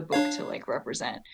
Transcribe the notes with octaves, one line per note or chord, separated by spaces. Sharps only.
D4 C#5 F5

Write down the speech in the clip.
book to like represent.